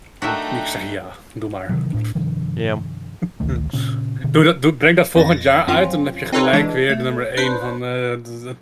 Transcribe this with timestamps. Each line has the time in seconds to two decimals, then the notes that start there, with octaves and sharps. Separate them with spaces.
0.22 A3 D4 D#4 F#4 A#4 E5 G5
1.69 C3 D#3 E3 F#3
1.93 A2 D4
2.15 G2 C3 D#3 F3
3.40 A1 D2 D#3 A3
3.73 A#2 C#3 C#4
4.24 B2 D3
5.16 F2 A6 A#6
5.68 F#2 C4 C#4 F4
6.32 C4 D#4 F4 A4 B4 C#5
6.53 E3 G#3 D4
6.90 A3
7.37 D4 B4 C5